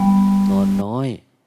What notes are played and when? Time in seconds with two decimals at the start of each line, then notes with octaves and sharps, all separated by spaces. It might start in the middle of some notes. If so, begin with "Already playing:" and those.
Already playing: G3 B3